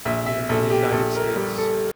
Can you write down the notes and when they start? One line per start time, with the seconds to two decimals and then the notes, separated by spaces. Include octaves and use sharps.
0.05 A#1 E5
0.26 E5
0.49 A#1 A4
0.70 G4
0.92 A#1 A4
1.15 A#4
1.36 G3 G4
1.58 A4